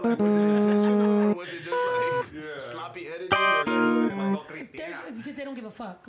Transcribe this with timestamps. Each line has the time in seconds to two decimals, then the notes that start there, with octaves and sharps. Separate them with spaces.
0.04 A#3
0.19 G#3
1.72 B4
3.32 G4 D5 D#5 G5 C6
3.67 A#3 D#4 F4 A#4
4.10 G3